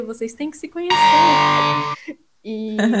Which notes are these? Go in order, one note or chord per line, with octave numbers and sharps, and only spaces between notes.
D3 A#5